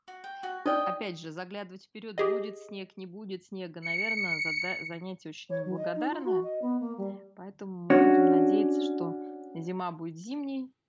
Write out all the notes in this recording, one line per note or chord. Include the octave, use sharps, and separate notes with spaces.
F#4
G5
F#4
D#4 D5 D#5 G5
G4 G#4 D#5
C#7
C#5
F#3
D#5
D#4
F4
F#4
D#5
B3
A#3
G3
C#4 D4 F#4 C#5